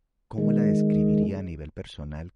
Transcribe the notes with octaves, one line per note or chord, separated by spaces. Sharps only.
D#3 G#3